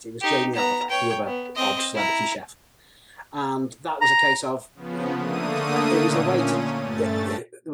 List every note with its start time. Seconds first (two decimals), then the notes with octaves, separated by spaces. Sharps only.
0.21 D#4 G4
0.55 B3 A#5
0.90 C#5 G5
1.26 B3
1.56 C4 D#5
1.94 E4 A#5
4.01 A#5
4.75 C#3 F3 B3
5.15 D3 A3 A#3 D#6 D#7
6.01 A#2 C#4
6.82 G2 A3 A6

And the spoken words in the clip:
It was Jamie Oliver, the other odd celebrity chef, and that was a case of. Uh, it was a way to. There